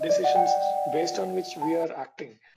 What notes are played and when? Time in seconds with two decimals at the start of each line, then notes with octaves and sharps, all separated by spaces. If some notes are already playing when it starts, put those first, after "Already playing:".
Already playing: D#5
0.09 D5
0.24 F#5
0.36 G5
0.39 F#5
1.62 A5